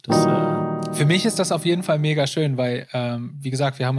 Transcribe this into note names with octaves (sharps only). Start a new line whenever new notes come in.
A#2 D#3 E3 F#3 G3 D#4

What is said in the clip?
Das, äh Für mich ist das auf jeden Fall mega schön, weil, ähm, wie gesagt, wir haben